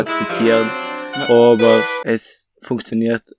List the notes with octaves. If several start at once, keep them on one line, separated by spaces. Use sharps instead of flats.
G#3 E4
G2 F3
F#3 C4 D4
F#5
D4 E4 B4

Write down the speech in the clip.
akzeptieren. Ja. Aber es funktioniert